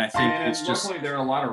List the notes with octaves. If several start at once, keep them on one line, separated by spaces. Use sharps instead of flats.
F5 A5 C6 A6 A#6